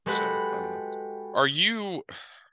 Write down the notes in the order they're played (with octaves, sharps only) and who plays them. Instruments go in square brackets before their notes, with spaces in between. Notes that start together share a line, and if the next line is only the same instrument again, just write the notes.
[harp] G#3 F#4 G4 A4 B4 F#5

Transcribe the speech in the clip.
So I don't know. Are you?